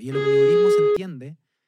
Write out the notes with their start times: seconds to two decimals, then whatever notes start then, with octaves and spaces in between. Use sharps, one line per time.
0.13 G#4